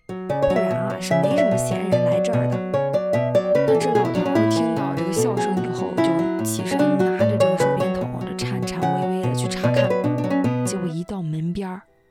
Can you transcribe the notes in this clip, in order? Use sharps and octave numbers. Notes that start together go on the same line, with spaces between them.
F#3
C#3 D5
C#5
F#3
E5
B2
F#3
C#3 E5
D5
F#3
E5
B2
F#3
B2 D5
F#3
B2
F#3
C#3 C#5
F#3 D5
B2 E5
F#3 D5
C#3 B4
A4
E3
G#4
B2 G#4
E4
F#3 D4
C#4
A2 E4
E3
C#3
E3
B2 A4
F#3 G#4
B2 F#4
F#3
C#3 E4
F#3
A2
F#3
C#4
C#3 D4
F#3 F#4
A2 D5
E3 C#5
C#3 B4
F#3 C#5
B2
F#3
B2
F#3
C#3 F#5
F#3
B2
F#3
B2 D5
C#5
F#3
B4
B2 D4
D4
F#3
C#4
B2 B3
F#3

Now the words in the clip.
不然啊是没什么闲人来这儿的。那这老头听到这个笑声以后，就起身拿着这个手电筒，这颤颤巍巍的去查看，结果一到门边儿，